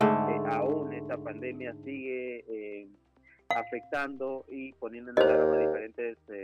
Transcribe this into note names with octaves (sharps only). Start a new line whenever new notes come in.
G#2 D3 A3
F5
D#2 C5 D#5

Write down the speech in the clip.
eh, aún esta pandemia sigue afectando y poniendo en alarma diferentes